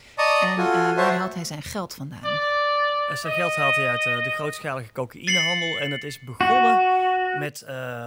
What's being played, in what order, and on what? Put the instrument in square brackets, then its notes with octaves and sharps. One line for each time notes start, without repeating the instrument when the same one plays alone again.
[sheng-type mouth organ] D5 D#5 A5 A#5 C#6 D#6
F4 F#4 A4 G#5
F#4 C5 C#5 E5 A5
[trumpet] D5
D#5
[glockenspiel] A6 C7 C#7 F#7
[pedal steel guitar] F#4